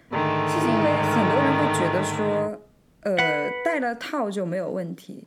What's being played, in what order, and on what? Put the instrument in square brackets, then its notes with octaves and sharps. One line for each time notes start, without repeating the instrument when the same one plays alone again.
[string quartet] G#2 D3 D#3 G#3 A3
[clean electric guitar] B4 F#5